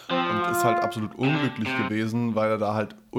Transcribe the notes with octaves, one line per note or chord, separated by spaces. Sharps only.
F3 C4
F4
C3
D3
C3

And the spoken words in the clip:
Und ist halt absolut unglücklich gewesen, weil er da halt